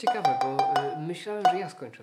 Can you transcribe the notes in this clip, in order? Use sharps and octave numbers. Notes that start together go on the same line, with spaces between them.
F#5
G5
G5
G5
F#5
F#5